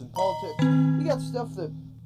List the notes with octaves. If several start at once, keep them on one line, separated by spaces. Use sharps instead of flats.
D#5 A#5
D#3 C4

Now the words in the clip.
and politics. We got stuff that